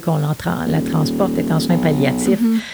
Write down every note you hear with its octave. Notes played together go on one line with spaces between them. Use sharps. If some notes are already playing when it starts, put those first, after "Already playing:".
D#1
B1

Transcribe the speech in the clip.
qu'on la transporte, elle est en soins palliatifs. Mm-hmm.